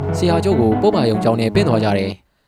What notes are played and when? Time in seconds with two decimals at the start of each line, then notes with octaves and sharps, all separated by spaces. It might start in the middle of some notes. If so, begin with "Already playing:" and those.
Already playing: F#2 C#3
0.09 E3
0.30 G#3
0.52 A3
0.71 G#2 B3
0.93 A3
1.14 F#3
1.55 G#2 E3